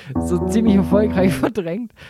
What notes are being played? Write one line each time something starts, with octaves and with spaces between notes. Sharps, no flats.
E2
F#3
E2
E2
C3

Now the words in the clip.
so ziemlich erfolgreich verdrängt,